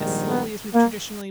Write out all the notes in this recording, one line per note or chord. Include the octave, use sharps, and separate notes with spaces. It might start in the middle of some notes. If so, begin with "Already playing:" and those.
Already playing: A#1 G#2 D#3 G3
B3
A#3